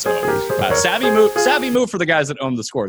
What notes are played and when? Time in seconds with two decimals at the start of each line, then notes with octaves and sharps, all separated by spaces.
0.06 G#4 C5
0.23 G#4
0.28 G4 A#4
0.50 G#4 C5
0.71 A#4 C#5
1.03 G#4 C5
1.36 F4 G#4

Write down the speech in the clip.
So uh, okay. uh, savvy move, savvy move for the guys that own the score.